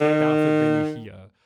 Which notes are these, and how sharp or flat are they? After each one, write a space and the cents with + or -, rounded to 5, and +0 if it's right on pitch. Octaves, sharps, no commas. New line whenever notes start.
D#3 -25